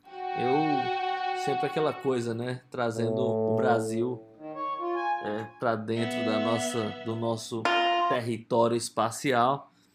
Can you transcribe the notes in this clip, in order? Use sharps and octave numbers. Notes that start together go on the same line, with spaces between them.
F#4 G5
A2
D#3
C#5
F4
G#5
B3 E5
F4 A#5